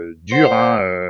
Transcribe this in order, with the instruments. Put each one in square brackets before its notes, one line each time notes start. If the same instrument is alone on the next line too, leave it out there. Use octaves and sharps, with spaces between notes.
[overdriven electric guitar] C5 [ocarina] F#5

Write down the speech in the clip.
dur hein,